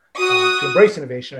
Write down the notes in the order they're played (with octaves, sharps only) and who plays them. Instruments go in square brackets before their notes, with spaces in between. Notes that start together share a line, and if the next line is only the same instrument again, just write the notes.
[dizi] F#4 [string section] D#6